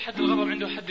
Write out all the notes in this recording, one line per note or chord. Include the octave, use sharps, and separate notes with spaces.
G3 A#3 C#4 F4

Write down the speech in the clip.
حد الغضب عنده حد